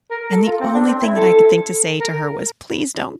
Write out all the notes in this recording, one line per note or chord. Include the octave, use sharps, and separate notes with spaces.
A#4
A4
F4
C4
D4
C4
E4
A4
A#4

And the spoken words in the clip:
and the only thing that I could think to say to her was, please don't